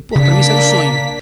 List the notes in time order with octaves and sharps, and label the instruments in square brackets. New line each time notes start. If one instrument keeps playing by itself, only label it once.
[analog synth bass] C#3 [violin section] A#3 D4 B6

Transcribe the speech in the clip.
Porra, pra mim isso era o sonho.